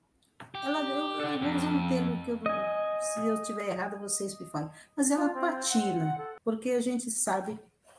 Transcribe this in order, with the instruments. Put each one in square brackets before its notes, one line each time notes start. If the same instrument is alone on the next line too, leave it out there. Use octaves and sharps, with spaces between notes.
[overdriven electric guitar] G4
A4 F#5
F2
[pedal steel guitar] D#5 G#5
[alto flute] F4
C4
F#5
A4